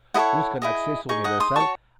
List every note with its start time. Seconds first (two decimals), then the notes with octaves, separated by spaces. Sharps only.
0.14 E4 A4 C#5 D#5 F#5
0.62 E4 G#4 D#5
1.09 D#4 G#4 C#6
1.24 D#5 F#5
1.40 C6 D#6
1.56 F#4 C#5 A5 C#6